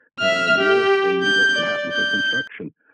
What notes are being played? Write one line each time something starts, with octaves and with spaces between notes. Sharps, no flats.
E5 F6
G4
G6
D5
G6